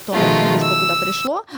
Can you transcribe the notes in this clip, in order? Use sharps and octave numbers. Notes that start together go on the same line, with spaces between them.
B2 D#3 F3 G#3 A3 F4
E6